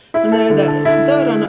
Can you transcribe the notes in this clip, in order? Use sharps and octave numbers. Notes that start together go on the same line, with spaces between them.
E4
A4
D3
A4
E4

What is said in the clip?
Men när det där dörrarna